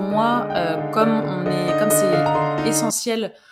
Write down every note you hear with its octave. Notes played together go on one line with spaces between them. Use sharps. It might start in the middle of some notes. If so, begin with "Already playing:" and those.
Already playing: G#3 D#4 D5
D3 D#5
G#3
G5
D#4 F5
D3
D3 D5
D3
D3 D#5
D#4 D#5
D3 D#5
D3 F5
A#5
D3 C6
D#4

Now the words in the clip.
moi, heu, comme on est comme c'est essentiel